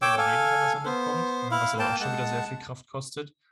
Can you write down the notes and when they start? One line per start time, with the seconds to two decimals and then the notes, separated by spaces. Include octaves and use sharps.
0.02 C#5 G5 D6 E6
0.18 A4 F5 G#5
0.86 B3 C5
1.51 E4 F5
1.79 A#3 G5 A5
2.00 G#3 F#5 A5